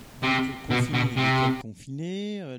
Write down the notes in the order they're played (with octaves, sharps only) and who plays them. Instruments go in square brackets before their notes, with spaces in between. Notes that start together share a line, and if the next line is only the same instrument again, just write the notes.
[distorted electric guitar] C3
B2
B2
C3